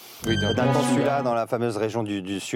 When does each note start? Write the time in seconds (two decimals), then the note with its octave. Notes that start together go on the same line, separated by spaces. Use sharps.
0.23 G1 G6
0.57 C3 B3 C#4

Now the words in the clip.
d'un consulat. dans la fameuse région du, du